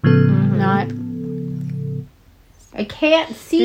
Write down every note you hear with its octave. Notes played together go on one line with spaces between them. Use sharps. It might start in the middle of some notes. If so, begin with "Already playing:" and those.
A2 C#3 F3 B3 A4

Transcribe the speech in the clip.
Mhm. Not I can't see.